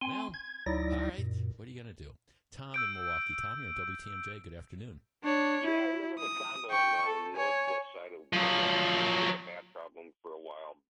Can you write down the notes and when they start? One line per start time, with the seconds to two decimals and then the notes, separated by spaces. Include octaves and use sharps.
0.01 C4 G#5 C6
0.34 G#6
0.66 D2 F#3 D#4 E4 D5 A#6
1.18 F#2 A#2
2.74 E6 G6 D7
5.24 D4 C#5
5.65 E4
6.19 D#6
6.71 G5 C#6
7.06 A4
7.36 C#5 G#5
8.33 F3 F#3